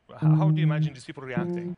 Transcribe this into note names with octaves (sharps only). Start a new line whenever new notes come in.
D#3
F3